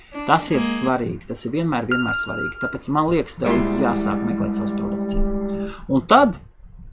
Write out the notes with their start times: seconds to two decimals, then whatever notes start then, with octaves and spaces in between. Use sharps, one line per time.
0.13 D4
0.51 G#3 A#3 G#4
1.91 F6
3.46 G3 G#3 E4 C6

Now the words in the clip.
Tas ir svarīgi. Tas ir vienmēr, vienmēr svarīgi. Tāpēc man liekas, tev jāsāk meklēt savus produkciju. Un tad